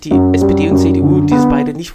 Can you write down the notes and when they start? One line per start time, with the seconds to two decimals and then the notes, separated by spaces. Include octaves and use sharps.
0.11 F#2
0.41 G3
0.71 F#2
1.02 D3
1.31 B3